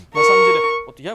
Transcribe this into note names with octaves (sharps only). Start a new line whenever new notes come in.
A#4 C#6